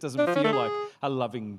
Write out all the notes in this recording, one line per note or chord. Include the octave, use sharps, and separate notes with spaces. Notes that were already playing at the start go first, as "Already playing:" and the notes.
D4
F3
C#4
A3
G#4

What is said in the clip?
doesn't feel like a loving